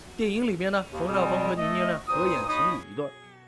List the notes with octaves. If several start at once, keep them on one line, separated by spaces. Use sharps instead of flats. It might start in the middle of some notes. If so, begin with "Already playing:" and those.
D#2
B2 G3 C4 G#4
A3 D#5
E2 G2 A#2 C5 D#6
D#2 D#4 C#5 B5 D#6